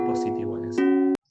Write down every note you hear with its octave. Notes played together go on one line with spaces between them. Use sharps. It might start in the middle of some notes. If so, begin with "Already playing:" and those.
Already playing: B3 F4 G#4 F#5
C#4 F#4